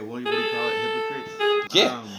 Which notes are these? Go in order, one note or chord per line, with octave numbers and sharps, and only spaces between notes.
G#4
A4
G#4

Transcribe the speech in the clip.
What, do you- what do you call it? Hypocrites. Yeah.